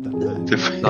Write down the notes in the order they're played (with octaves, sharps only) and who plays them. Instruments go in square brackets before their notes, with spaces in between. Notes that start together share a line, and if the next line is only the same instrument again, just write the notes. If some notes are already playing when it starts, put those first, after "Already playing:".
Already playing: [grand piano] C3
F2 G#4
F2
F#3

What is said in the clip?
puta madre. Se fue.